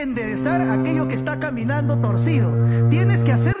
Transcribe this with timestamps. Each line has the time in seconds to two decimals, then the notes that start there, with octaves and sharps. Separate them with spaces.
0.15 C3
1.60 A#2